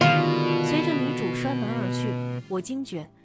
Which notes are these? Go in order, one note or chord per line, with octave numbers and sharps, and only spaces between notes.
B2 D3 D#3 G3 F4